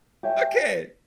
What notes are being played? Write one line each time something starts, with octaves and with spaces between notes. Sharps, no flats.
G4 C#5 E5 G#5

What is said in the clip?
Okay.